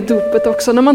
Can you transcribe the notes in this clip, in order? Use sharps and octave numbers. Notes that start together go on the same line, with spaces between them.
D5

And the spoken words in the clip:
dopet också. När man